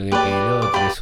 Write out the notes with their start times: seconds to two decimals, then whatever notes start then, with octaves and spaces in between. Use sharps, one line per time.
0.12 G4 B4 D5
0.62 D6
0.74 G4 B4 D5 B5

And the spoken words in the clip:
de que el otro es